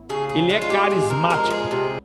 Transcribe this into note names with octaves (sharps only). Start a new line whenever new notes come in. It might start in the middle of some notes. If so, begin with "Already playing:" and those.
C#3 G#4
G#4
G#3 F4
F4
G4
C3 G#4
A#4
F3 G#3 A#4
G#4
C3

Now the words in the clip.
ele é carismático.